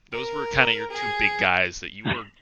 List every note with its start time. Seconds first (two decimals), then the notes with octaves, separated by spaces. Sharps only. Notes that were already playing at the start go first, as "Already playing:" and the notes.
0.13 A#4
0.91 G#4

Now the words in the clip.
Those were kind of your two big guys that you were